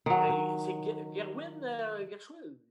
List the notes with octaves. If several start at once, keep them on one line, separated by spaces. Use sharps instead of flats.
D#3 F#3